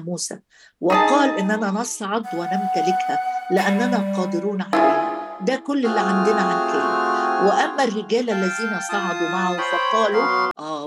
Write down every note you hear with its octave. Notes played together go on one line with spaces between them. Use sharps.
D#4 G#4 A5
F#5
G3
E4 F4 G#4
A3 C4 F4 F#4 G#4 F6
F5 G5 A5
F4 A5 D#6
C5 C#5 G5 B5
F#3 B3 F5 C6